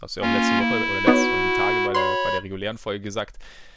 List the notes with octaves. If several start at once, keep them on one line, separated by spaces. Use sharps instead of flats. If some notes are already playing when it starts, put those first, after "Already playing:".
A#3 C#4 F4
E4
B3 D#4 F#4 C#5
C#5 B5 C6